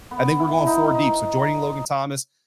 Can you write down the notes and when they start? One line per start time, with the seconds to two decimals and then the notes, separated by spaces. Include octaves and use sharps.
0.11 B3
0.39 E4
0.66 D#4
0.95 D#4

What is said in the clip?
I think we're going four deep. So joining Logan Thomas,